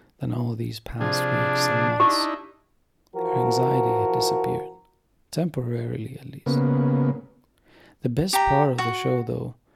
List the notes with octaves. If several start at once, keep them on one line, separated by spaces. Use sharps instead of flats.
C3 F3 D4 G#4
D#4 E4 G4
E3 F3 F#4 A#4
C#3 A#3 B3
G4 A#5
F#4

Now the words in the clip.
than all these past weeks and months. Her anxiety had disappeared, temporarily at least. The best part of the show, though,